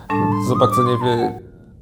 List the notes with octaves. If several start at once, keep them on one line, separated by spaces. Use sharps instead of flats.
A2 G3 D4 A4 A5
C6
D#6
D6
C6
A5
F#5